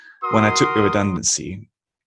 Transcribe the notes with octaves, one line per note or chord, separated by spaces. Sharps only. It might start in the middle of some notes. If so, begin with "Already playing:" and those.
F#4 A#4 C6 D#6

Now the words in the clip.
when I took the redundancy,